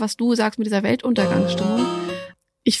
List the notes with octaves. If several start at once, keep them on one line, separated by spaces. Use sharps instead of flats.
G2 F3 A#3 C5
F#3 C#4
F3 G#3 D#4 E4
C#5